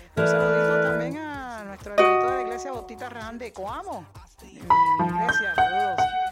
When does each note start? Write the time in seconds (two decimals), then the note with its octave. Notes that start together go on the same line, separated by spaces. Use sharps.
0.17 E3 A3 E4 A#4 B4 D5
1.98 F#4 D#5
4.70 B5
4.99 F3
5.29 G6
5.58 F#5
5.98 F#5